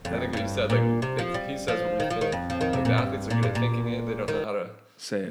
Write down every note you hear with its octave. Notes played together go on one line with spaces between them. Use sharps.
F2
F2
G2
A#2
C3
F3
G3
F3
D#3
F3
D#3
F2
F3
D#3
C3
A#2
G2
A#2
G2
A#2
D#3